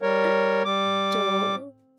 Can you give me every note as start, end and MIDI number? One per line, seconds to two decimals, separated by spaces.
0.02 0.63 55
0.02 0.63 70
0.02 0.63 73
0.65 1.55 55
0.65 1.55 86